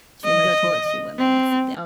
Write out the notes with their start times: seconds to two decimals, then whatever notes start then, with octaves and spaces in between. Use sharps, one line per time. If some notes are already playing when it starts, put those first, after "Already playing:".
0.25 D#5
1.18 C4